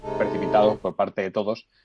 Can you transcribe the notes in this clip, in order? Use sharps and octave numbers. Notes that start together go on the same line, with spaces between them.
C3 G#3 D#4 A4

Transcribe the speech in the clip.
precipitados por parte de todos